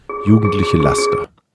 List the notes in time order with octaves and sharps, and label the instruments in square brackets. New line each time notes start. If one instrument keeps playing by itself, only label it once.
[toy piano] G#4
G#4
G#4
G#4
G#4
G#4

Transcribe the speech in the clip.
jugendliche Laster.